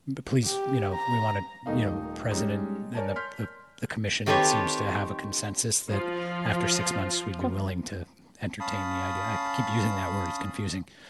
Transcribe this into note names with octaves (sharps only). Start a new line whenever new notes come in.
G4
A#5
D#1 D#3 A3 D#4 D#5 F5
G3 G#3 C#4 D#4
A#4 C#5 D5 G#5 A5
C6 F6 G6 B6
D#3 C4 G4 A4 B4 C#5
F3 F4
C#4 F5 A5 B5 D#6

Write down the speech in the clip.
please you know we want to you know president and the, the the commission seems to have a consensus that after six months we'd be willing to entertain the idea. I keep using that word; it's confusing.